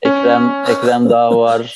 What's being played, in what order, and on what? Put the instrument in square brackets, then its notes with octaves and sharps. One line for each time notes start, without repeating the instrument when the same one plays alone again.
[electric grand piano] C#4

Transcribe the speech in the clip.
Ekrem Ekrem Dağ var.